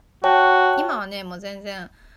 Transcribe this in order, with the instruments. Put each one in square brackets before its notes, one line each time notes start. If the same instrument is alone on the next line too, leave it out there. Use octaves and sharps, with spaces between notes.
[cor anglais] F#4 [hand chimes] C#5 G5 A5